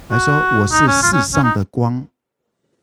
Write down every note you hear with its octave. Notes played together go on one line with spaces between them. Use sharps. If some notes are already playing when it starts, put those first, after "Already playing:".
F#4
D#4
C#4
F4
C#4
C#4
D#4